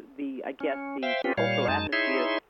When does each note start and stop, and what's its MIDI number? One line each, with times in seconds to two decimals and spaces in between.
0.60 0.97 61
1.03 1.21 72
1.03 1.21 76
1.03 1.21 77
1.03 1.21 79
1.24 1.33 60
1.24 1.33 61
1.24 1.33 65
1.24 1.33 67
1.24 1.33 71
1.37 1.68 46
1.37 1.68 55
1.37 1.68 73
1.37 1.68 77
1.68 1.87 42
1.68 1.87 56
1.68 1.87 63
1.68 1.87 81
1.93 2.38 63
1.93 2.38 64
1.93 2.38 68
1.93 2.38 73
1.93 2.38 76
1.93 2.38 84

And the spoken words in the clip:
the I guess the cultural atmosphere